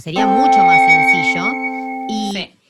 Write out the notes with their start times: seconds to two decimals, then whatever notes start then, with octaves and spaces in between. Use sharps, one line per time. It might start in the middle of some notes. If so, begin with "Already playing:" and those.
0.16 C4 A4 G5 C#7